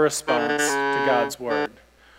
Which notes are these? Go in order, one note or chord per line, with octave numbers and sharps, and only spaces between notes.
D#3
D3
D3
D3
C#3
D3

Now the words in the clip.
response to God's Word.